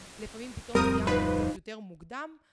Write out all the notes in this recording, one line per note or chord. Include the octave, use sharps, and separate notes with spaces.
D1 F2 G3 C4 A#4 D#6
D#4 F4 B4 C5